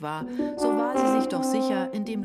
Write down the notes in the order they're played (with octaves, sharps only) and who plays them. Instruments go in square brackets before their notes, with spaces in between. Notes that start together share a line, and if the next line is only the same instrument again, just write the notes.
[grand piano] B3
D4
[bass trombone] D4 [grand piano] F#4
[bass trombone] C4 [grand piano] G4
[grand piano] E4
D4
[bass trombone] C4
[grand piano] B3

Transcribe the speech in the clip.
war, so war sie sich doch sicher, in dem